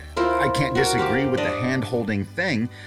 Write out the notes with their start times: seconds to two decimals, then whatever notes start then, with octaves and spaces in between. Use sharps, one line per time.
0.16 E4 F4 A#4 C5
0.75 F#4 A#4
0.98 G4 C5 F5 D6
1.37 D4 D#5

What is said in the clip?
I can't disagree with the hand holding thing.